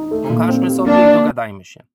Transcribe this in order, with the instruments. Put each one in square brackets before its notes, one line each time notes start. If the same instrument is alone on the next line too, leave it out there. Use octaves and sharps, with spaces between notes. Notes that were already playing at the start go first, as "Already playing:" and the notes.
Already playing: [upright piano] D#4
A3
A#2
C4
G4
[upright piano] A#3 [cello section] D4
[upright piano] A#3